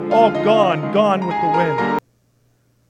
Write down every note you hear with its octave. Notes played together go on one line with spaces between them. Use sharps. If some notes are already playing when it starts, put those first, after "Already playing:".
Already playing: D3 F3 G#3
F4 F5
D#4 D#5
D#3 G#3
A#5
G#4 G#5
A#4 A#5
D3 G3 A#3 A#4 A#5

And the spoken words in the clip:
all gone, gone with the wind.